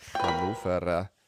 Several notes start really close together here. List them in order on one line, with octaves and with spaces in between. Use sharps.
G5 B4 A#4 B5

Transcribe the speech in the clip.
Hannoverer.